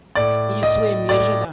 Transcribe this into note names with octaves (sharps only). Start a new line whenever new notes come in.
A2 D5
D#5
A2 D5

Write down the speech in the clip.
isso emerja da